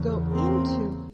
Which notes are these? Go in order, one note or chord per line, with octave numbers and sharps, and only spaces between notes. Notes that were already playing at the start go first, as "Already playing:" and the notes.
Already playing: E2 C#3
A#3 C4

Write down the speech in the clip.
go into